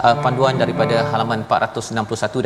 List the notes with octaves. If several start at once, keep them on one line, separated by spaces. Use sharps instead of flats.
D3
C3 F3
D3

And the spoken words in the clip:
uh, panduan daripada halaman 461